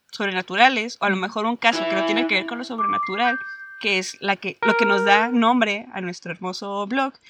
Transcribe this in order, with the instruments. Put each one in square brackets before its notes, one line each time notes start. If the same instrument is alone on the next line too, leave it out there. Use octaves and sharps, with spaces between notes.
[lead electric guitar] E3 E4
[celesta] D6
C7
G6
[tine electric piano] A#4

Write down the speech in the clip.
sobrenaturales o a lo mejor un caso que no tiene que ver con lo sobrenatural que es la que lo que nos da nombre a nuestro hermoso blog